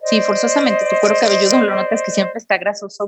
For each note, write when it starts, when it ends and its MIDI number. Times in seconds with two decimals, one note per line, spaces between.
0.02 2.31 72
0.02 2.31 74
0.02 2.31 75